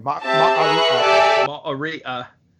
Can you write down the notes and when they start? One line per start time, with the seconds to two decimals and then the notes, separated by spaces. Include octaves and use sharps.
0.22 C4 G4 E5 A5
0.58 G#4 B4 E5 A#5 C#6 F#6
0.99 G4 A4 D5 E5 G#5